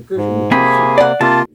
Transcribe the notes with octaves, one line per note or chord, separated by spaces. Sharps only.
G#2
C3 A#3 C4 G#4 G#5 B5
D5 F#5
C3 A#3 F4 A5